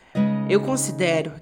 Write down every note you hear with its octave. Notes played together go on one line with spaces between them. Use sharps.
C#3 G#3 D#4 B4 D#5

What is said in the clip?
Eu considero